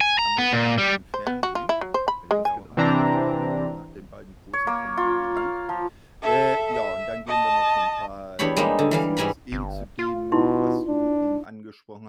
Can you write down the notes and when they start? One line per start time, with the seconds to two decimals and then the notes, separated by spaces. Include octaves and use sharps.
0.01 G#5
0.19 A#5
0.38 B3
0.53 A#2
0.78 G3
1.14 C5
1.27 B3
1.43 F#4
1.55 F4
1.69 E4
1.81 F#3
1.94 C5
2.08 B5
2.31 G#3
2.45 G#5
2.77 C3 E3 C4 D4 A#5
4.53 C#5
4.67 A#3
4.97 F4
5.37 F5
5.69 F3
6.22 A4 E5
6.73 E5
7.27 D#5 A5
8.39 E2 D4 G4 C#5 B5
8.57 G3 G#3 A#3 D#4
8.79 D3
8.91 E3 G3 F5
9.17 G#2 G3 G#5 A#5 B5
9.52 G1
9.99 F4
10.32 B2 D#4 E4 C6
10.88 D4